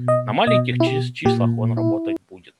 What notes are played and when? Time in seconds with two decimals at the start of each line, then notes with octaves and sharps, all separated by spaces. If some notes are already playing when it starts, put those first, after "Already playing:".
Already playing: B2
0.08 D#5
0.47 B2 D#5
0.80 E4
0.87 G4
1.25 A#2 G4
1.77 E4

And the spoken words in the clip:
на маленьких чис- числах он работать будет.